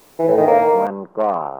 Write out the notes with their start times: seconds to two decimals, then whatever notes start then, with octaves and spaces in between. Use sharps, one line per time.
0.18 E3
0.28 A2
0.38 D#3
0.47 A#3